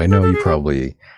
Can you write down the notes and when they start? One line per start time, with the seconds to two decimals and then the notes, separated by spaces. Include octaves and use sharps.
0.10 A4
0.22 A4
0.33 G#4
0.45 G4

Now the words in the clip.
I know you probably